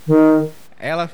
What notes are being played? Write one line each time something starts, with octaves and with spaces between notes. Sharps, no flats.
D#3